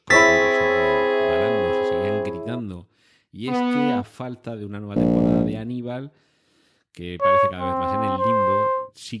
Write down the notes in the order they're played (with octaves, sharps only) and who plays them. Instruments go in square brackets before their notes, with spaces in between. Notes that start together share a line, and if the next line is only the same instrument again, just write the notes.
[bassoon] C4 [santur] E4 C#5 E5 [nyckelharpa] G#4 [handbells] A6 B6
[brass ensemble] B3
[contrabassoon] A#1
[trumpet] C#5
C4
C5